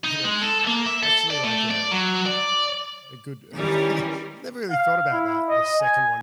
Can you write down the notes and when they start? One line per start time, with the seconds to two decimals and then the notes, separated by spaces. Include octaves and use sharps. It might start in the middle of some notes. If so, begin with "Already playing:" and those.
0.04 D#4
0.25 G#3
0.42 A4
0.67 A#3
0.86 E5
1.03 A4
1.30 D5
1.43 A3
1.71 D5
1.91 F#3
2.26 D5
3.54 D#3 E3 G3 C#4 A#4
4.70 F5
5.12 E4
5.48 D#5
5.81 G#5